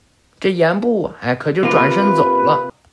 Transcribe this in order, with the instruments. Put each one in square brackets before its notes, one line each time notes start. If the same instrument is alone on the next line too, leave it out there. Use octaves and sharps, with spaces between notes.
[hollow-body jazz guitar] C3 A#3 F4 [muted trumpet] B4